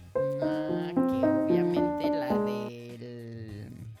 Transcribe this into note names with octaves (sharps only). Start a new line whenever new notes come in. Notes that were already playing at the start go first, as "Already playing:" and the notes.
C5
D#4
F3
C4
D#4
F3
D4
D4
G#3